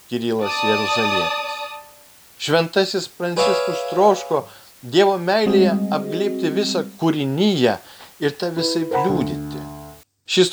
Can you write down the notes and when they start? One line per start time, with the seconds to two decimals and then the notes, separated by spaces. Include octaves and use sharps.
0.41 D5 A5 D#6
3.37 G#4 B4 C#5 D5 E5 F5
5.46 G3 G#3 C4 F#4 G#4 D#5
8.57 E4 B4
8.91 A#4 C5 F#5 A#5 B5
9.09 D2